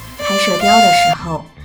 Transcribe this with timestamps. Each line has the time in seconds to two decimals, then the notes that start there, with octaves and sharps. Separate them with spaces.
0.21 D5
0.62 F5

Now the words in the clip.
拍《射雕》的时候，